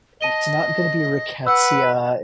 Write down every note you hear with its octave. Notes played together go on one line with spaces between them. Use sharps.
D#5 A5 D#7 G7
B4 F#5 E6